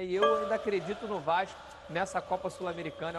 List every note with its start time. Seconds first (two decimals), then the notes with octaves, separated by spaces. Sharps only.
0.22 A4 D5 D6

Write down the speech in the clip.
E eu ainda acredito no Vasco nessa Copa Sul-Americana.